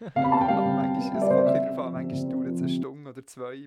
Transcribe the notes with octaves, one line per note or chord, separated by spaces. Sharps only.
C3 F5
B5
B3 A5
G5
G3 F5
C3
C3
B3
G3 E5
D5
C3 C5
D5
C3 E5
C4
F3
C3
C3
C4
F3
C3